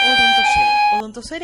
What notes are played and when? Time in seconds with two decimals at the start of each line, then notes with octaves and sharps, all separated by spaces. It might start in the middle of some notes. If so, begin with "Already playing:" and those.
Already playing: G5
0.47 G#5